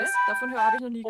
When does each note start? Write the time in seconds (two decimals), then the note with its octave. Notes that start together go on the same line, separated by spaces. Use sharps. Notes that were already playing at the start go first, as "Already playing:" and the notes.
Already playing: G5
0.15 B5
0.57 G5 A5